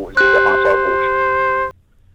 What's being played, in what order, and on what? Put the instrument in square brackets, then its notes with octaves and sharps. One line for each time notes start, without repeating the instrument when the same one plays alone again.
[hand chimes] G4 F#6 [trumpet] C5